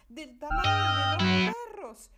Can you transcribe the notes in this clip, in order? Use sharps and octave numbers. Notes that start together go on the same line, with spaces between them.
D#1 G5 E6 F6
G2 D#5
F#3 B3 E4